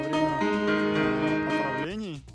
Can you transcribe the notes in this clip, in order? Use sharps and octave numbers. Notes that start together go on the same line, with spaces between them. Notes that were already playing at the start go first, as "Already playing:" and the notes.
Already playing: D#4
D#4
G#3
D#3
D#3
D#4
D#4